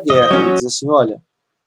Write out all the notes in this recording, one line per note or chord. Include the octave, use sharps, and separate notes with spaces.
D#5
C5
F#3 C#4 C#5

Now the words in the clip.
guerra. Ele diz assim, olha,